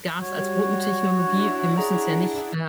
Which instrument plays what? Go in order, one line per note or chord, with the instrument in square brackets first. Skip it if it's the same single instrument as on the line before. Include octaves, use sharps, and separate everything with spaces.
[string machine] G3 [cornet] F#4 [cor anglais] C#5
[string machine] D4 E4
[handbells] G#4 A#5 [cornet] F#5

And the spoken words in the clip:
Gas als Brückentechnologie. Wir müssen es ja nicht äh,